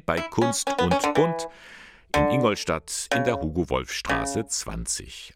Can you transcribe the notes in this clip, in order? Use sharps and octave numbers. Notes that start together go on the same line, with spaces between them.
E4
C#4
C#4
B3
C#4
D3
E3
D3
C#3
C#3